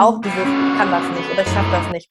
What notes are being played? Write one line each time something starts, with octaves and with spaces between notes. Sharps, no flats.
B2 G3
B2 D3 C#4
B3
F#2 A2 D#4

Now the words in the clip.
Auch dieses, ich kann das nicht oder ich schaffe das nicht.